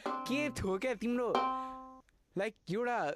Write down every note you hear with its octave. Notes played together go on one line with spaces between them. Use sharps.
C4 D4
C4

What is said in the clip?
के थियो क्या तिम्रो लाइक एउटा